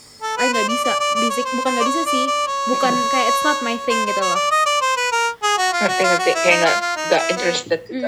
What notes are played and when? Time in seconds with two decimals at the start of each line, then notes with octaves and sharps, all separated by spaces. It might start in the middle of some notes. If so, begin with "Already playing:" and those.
0.22 A4
0.37 B4
0.53 C5
0.69 D5
0.84 D5
1.00 D5
1.15 D5
1.30 C#5
1.45 C5
1.65 C5
1.80 D5
1.85 C#5
2.06 D5
2.27 D5
2.48 C#5
3.90 C5
4.06 C5
4.21 C#5
4.35 D5
4.51 D#5
4.66 D5
4.81 C5
4.97 B4
5.12 A#4
5.43 G#4
5.58 F#4
5.73 F4
5.88 F#4
6.04 F4
6.19 F#4
6.35 E4
6.50 D#4
6.65 F4
6.80 F4
6.96 D#4
7.17 E4
7.36 B3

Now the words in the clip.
I nggak bisa basic bukan nggak bisa sih bukan kayak it's not my thing gitu loh Ngerti ngerti kayak nggak nggak interested gitu.